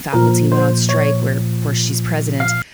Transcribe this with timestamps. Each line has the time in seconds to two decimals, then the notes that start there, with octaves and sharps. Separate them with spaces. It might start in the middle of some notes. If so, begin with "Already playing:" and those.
0.13 A#2 F3 A#4
0.52 C5
0.89 C#5
2.40 F5